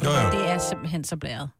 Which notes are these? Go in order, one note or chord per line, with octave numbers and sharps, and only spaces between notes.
D#3 F3 A4 C5 E5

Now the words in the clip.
Jo, jo. Det er simpelthen så blæret.